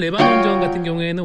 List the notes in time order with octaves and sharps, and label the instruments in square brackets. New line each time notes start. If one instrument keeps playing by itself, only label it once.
[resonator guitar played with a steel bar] F#3 G3 F4 C#5 F#5 G5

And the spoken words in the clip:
레바논전 같은 경우에는